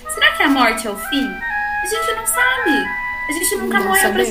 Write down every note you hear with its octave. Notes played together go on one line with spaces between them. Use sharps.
D#5
E5
E5
G5
A#5
G#5
E5
E5
G5
A#5
G#5
B5
B5
A#5
G#5